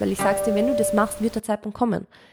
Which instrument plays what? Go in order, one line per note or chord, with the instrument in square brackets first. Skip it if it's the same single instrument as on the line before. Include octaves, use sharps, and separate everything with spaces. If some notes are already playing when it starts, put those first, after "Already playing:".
[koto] G3 G4 [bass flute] D5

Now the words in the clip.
Weil ich sag's dir, wenn du das machst, wird der Zeitpunkt kommen,